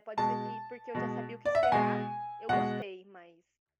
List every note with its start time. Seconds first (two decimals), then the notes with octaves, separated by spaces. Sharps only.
0.17 B2 G#3 A5
0.95 B2 G#3
1.46 D5
1.55 E5
1.63 F#5
1.72 B2 G#3 G#5
2.49 B2 G#3 F#5